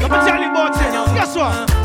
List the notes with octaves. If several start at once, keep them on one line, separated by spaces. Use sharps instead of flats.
C#4 D4 F4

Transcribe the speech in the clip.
Let me tell you about it. Guess what?